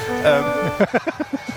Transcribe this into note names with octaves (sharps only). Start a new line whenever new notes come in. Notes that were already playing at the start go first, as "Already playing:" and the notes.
Already playing: A4
B3
B3
D4 D6
A4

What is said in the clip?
Ähm,